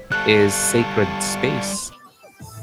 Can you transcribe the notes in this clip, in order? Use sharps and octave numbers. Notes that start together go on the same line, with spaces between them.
G3 A4 F5 A5 C#6 F#6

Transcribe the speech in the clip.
is sacred space.